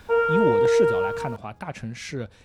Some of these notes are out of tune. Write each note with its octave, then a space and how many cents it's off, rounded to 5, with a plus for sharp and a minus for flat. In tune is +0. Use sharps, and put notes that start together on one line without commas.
A#4 -10